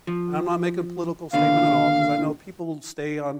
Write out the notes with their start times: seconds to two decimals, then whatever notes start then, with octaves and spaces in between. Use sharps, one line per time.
0.07 F3
1.33 D#2 B2 D3 F5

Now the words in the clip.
I'm not making a political statement at all because I know people will stay on